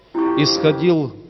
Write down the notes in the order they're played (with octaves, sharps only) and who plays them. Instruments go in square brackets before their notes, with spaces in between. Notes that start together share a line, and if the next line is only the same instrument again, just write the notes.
[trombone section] F2 G4 [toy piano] E4 C#6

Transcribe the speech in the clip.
исходил